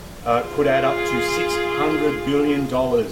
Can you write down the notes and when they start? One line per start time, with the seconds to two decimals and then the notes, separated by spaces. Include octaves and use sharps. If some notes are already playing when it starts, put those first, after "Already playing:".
0.40 F4 G#4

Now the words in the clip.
uh, could add up to $600 billion